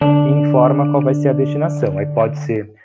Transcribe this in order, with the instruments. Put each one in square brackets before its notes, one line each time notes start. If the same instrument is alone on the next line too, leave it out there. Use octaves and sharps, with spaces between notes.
[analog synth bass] D3 [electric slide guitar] D4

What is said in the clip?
e informa qual vai ser a destinação. Aí pode ser